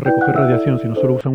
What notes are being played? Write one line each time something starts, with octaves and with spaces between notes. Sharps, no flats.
E4 B4 D5 G5 G6
F#5 F#6
E5 E6
E4 A4 D5
D4 A4 C5